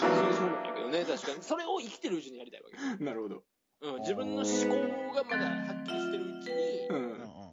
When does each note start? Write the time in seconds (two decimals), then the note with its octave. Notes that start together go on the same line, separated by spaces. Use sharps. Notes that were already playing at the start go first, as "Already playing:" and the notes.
0.02 E3 F#3 G3 A#3 D4
4.17 G#2
4.49 B3
5.30 D#3 F3 F#3 A3 C4
5.88 F4 E5 F#5
6.46 B4 G5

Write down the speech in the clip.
そう、そうなんやけどね、確かに。それを生きてるうちにやりたいわけ。なるほど。うん、自分の思考がまだはっきりしてるうちに、う。うんんうん。